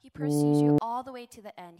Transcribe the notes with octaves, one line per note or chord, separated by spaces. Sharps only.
D3